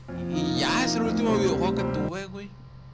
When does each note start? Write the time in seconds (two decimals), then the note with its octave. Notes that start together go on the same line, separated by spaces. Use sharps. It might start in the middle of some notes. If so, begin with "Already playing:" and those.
0.08 F2
0.32 D#3 A#3 D#4
0.56 F2
0.80 D#3 A#3 D#4
1.05 D2
1.28 C3 G3 C4
1.52 D2
1.76 C3 G3 C4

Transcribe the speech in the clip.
Y, y ya es el último videojuego que tuve, güey.